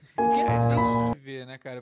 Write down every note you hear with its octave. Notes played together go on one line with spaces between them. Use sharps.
A#3 G#5
A#2
A#2 B5